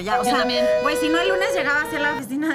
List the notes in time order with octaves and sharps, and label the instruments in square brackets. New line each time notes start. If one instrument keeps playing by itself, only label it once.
[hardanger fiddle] B4 [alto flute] F#5
[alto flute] F#5
E5
D#5
C#5
[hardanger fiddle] A#4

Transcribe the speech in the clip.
Ya, o Yo sea, también. güey, si no el lunes llegaba hacia la oficina